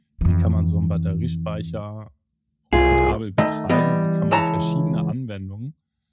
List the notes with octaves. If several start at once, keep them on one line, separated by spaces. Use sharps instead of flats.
F2 E3
C2 F4 G#4
D#3 A3 D#5
E3 G3 B3 D#5
C#2 E3 C#5 A5 A#5